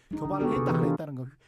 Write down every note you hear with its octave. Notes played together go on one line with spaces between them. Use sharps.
G#3 D#4
D3
B3 F#4 G4 A4 A#4
C3 G#4
E3 B3 C4 D#4 G4 B4
G#3 D4 F4 A4 A#4